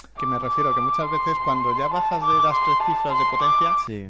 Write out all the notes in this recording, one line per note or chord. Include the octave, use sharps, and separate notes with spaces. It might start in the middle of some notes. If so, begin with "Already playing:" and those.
D6
D6
C6
A5
D6
C6
A5
C6
D6